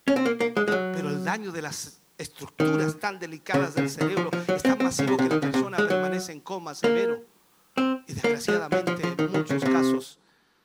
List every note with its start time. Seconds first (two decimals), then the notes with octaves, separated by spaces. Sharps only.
0.08 C#4
0.16 C4
0.26 A#3
0.40 A#3
0.57 G#3
0.68 G#3
0.72 F#3
2.60 D#3
3.54 C#3
3.77 C#3
4.01 D#3
4.17 F3
4.33 F3
4.49 F#3
4.65 C4
4.80 C4
4.99 C#3
5.07 C3
5.19 C3
5.31 D#3
5.42 C#3
5.54 C3
5.78 G#3
5.90 F#3
6.84 A#3
7.78 C4
8.24 A#3
8.48 G#3
8.72 F#3
8.87 F3
9.03 F3
9.19 D#3
9.34 D#3
9.50 C#3
9.62 C#3
9.66 C3